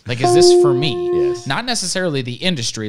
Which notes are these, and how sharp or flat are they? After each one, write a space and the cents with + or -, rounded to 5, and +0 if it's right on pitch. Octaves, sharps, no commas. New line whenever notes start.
F4 +25